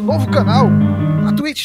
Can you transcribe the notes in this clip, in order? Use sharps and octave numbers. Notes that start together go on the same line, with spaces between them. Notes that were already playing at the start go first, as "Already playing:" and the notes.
Already playing: G#3
G#2
G#2 G3
D#3
G#3
G#2
G2 D4
D#3 D4
G#3